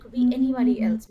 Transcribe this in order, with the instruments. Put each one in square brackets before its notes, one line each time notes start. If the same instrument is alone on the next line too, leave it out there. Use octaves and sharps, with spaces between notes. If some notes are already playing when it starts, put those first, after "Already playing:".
[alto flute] B3
C4
B3
A3